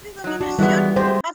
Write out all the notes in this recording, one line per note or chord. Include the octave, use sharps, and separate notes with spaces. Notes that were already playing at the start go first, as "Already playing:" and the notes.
F#3 D#4
D4 F#4
E3 G3 G#3 B3
G#3 A3 G4 C5